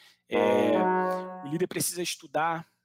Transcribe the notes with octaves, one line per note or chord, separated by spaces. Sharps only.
G#2
F#3